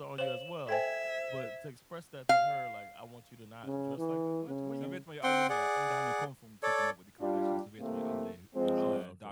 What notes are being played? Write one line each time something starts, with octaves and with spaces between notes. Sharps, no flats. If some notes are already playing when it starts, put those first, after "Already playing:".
C5 C#5 F5 E7 F#7
A4 C5 E5 G5 G#5 G#6
F5
C#3
E3
C#3
C4 F#5 G5 C6
G#4 D5 F#5
A4 C#5 D5
G3 D4 F4
C3 E3 A3 A#3
F3 G#3 C4